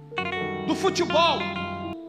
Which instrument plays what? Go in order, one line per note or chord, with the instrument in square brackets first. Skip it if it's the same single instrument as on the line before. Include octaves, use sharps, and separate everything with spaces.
[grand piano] F#2 [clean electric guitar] F#4
[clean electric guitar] F4
F#4
[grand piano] D#3 G3
F#2
D#3 G3
[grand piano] F#2 [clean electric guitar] F4
[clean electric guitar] E4
[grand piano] D#3 G3
[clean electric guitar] F4
[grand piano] F#2 [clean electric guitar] F4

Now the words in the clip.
do futebol.